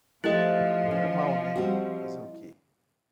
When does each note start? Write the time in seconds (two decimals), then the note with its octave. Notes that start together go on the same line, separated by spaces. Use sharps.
0.24 F3 A3 E4 G4 A4 D#5
0.91 C#4
1.56 G3 C4 F#4